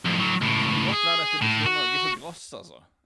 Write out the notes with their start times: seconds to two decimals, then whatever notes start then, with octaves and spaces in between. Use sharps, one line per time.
0.05 F2 A2
0.18 A2 F#3
0.41 C#2 A2
0.93 G#4
1.42 A2
1.66 F#4